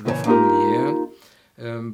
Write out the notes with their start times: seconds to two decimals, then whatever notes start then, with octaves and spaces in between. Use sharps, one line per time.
0.05 A#2 C#3 E3 A#4 C#5 A5
0.26 A#3 D#4 F4 G4 A#4